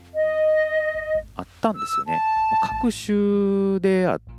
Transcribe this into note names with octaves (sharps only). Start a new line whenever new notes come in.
D#5
E6
A5